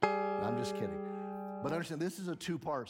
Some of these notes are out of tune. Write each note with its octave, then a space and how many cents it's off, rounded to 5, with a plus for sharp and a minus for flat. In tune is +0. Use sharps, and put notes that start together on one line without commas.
G3 +0 G#4 +20